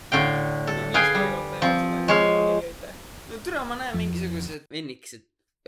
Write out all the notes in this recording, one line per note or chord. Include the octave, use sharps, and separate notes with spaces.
A2 D3 F5 G5
A4
G#4 B4 F5 G5 G#5
G3
F3 C4
G#3 C#5 F5
F2